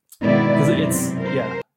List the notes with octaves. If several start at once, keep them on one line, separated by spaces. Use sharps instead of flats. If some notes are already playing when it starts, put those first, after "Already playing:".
B2 D#3 G#3 B3 E4 D5
F#2 C3 C4
A#4 C5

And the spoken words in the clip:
because it's yeah